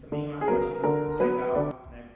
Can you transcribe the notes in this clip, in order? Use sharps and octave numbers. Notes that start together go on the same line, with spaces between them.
D3
G#4
F#3 B3 A#4
D3 A#4
F#3 B3 B4
D3 D5